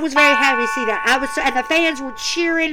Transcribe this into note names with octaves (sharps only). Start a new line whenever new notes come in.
A5 C#6 F#6 A6 D7 E7